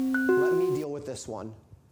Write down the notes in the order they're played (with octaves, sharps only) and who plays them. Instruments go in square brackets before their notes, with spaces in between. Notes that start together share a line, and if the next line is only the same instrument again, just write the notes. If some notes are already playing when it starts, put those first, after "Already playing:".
Already playing: [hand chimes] C4
F#6
F#4